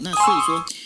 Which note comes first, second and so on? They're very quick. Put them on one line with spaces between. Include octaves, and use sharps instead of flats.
D#6 G#5 C6 E6 C#6